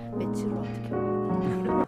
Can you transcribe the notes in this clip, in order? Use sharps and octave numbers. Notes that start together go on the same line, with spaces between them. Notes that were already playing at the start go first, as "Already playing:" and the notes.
Already playing: A#2
G#3 B3 D#4
A#2
G#3 D4 F#4
F#3
A#3 D#4 F#4